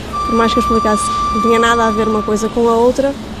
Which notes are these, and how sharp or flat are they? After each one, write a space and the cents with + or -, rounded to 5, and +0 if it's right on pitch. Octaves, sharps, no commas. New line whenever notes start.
D6 +0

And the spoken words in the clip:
Por mais que eu explicasse, não tinha nada a ver uma coisa com a outra,